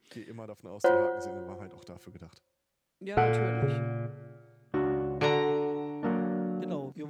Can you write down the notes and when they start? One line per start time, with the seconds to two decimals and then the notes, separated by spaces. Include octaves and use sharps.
0.84 F4 F#4 C5 C#5 F#5
3.17 A#2 A4 F#5 F#6
3.62 C#3
4.74 C#2 D4 F#4
5.21 D3 F#4 A#5
6.03 F#3 A#3 D4